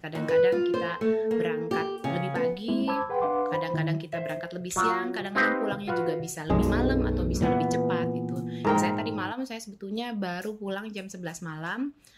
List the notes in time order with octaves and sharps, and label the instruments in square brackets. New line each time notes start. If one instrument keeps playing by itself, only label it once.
[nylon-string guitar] D#2
B4
F4
C5
A3
A#3
G4
C#3
B3
[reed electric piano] G#3 A#3 E4
C5 A5 B5 D6 E6 G#6
G#4 B4 F#5 G5 C6
D4 B4 F5 F#5 C6 D6
C5 B5
D#3 E4
[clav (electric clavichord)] C5 E5
F#3 F4
C4 D#4 G4 B4 C5 F5
F4 F#4 B4 F5
[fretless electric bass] B1 F#2 [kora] G#3
[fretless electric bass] A#2 E3 B3
[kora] G#2 A#4 G5